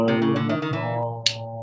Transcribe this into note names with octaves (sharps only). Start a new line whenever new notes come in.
C3
C#3
D3
D#3
D#3
E3